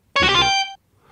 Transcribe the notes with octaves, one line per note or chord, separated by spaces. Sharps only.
C#5
F#4
G4
F4
G5